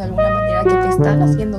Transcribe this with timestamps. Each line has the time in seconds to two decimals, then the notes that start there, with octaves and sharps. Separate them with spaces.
0.18 D#5
0.65 F#4
0.98 D3